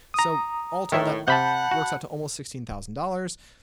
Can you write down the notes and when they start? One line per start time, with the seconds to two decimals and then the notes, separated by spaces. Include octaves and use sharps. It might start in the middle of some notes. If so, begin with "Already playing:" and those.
0.14 A#5 D#6
0.92 A2 D#3 E4 E5
1.28 C3 F#5 A5 B5 G6
1.71 F#4